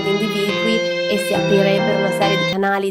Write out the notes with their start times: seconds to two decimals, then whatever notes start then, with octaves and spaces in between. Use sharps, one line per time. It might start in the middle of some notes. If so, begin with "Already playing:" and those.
Already playing: E3 G3 G#4
0.48 F3 C5
1.35 E3 G3
1.78 G3 A#3
2.22 E3 C5